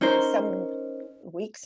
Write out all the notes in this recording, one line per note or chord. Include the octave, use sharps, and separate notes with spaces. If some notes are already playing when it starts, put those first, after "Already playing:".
C#4 D#4 A#4 C5